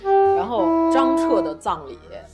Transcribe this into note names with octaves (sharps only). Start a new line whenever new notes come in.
G4
E4